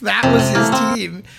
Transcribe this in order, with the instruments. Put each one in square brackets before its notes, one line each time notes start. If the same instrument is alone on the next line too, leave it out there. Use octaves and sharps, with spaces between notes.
[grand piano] F2 [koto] C3
[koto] C3
[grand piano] E3 A3 [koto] A#3
[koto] C4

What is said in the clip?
That was his team.